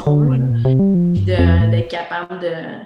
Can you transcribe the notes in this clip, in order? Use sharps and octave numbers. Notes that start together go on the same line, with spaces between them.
D3
C3
A#2
C3
G3
F3
G2
F2
A2